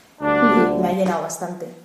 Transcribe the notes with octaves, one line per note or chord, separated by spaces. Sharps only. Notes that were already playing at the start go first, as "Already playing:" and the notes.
D2 D3 G3 D4